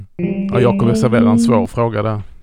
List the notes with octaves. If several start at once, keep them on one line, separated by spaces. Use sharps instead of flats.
F3
G3
G3
A3
A#3